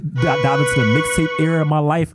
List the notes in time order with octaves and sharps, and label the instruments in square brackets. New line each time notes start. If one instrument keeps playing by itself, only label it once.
[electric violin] B4 C#6